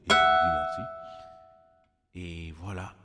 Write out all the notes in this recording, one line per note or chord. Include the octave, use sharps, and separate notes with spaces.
E5 F#5